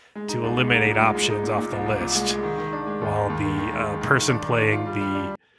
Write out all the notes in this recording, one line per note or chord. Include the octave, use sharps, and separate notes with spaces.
G#3
D#4
C2
G#3
D#4
A#2
G#3
G#3
D#4
A#2
A#2
C2
C2
A#2
G#3
G#3
D#3
D#3
D4
G#3
D#2
D#3
D#2
D#3
D#3
G#3
D#3
D#3
D#3
D4
D#3
D4
F4
G3
G3
D4